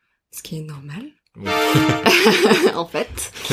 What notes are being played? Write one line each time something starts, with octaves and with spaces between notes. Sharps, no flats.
D#4 A4 F5 D6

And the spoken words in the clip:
ce qui est normal Oui. en fait.